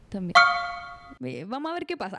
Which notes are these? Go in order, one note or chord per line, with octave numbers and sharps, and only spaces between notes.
F5 C#6 D#6 F6 C#7